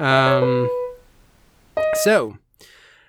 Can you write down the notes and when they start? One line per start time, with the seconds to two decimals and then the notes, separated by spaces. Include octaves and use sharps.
0.11 E5
0.26 C#5
0.42 B4
1.77 D#5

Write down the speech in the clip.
Um, so,